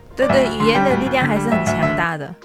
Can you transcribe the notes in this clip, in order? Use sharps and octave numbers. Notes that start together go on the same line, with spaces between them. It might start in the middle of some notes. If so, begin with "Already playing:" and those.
D5
D2 E5
D2
D3 C6
G3 G5
D2
D2
D3
G3
D2 E5
D2 E5
D3 E5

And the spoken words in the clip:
啊对对，语言的力量还是很强大的。